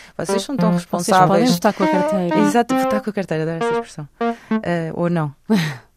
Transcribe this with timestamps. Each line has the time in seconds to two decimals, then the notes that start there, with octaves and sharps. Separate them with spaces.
0.29 G3
0.58 F3
1.19 D#3
1.49 F3
1.82 D#4
1.94 D4
2.07 D#4
2.31 D#4
2.40 D4
2.70 C4
3.61 A#3
4.21 A#3
4.51 A3